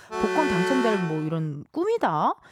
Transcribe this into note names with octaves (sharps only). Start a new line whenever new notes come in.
F#3 A3 F#4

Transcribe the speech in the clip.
복권 당첨될 뭐 이런 꿈이다.